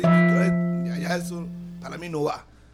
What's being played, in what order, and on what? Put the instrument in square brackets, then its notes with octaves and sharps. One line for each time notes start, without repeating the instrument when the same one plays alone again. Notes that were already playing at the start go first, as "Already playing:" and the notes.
[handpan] F3 E5